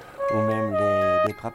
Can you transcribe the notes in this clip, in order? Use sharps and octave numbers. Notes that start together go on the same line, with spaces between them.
C#5
D#5